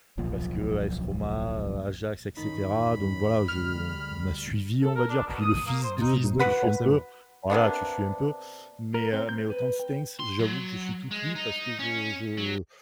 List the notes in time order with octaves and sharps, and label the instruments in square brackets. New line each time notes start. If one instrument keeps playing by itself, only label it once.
[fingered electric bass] D1 B1 A#2 F3
[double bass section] E2 G2 C#4 [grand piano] D#3 D#4 [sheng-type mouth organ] B5
[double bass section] D2 G3 G#3 [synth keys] F6
[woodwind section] A4
A#4
D4
B2
D#6
D#6
A#3
C5
D#4
[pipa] F#4 B4 F#5
C3 A#3 B3 D4
[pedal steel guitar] A#4
C4
G6
B4
G5
[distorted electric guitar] C6
F#3
G#3
D#4
C#4
F#3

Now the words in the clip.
parce que AS Roma, Ajax, etc. Donc voilà, je, on, a suivi, on va dire. Puis le fils de, donc tu suis un peu. Voilà, tu suis un peu. Mais, euh, mais autant de Stanks, j'avoue que je suis tout oui parce que je, je,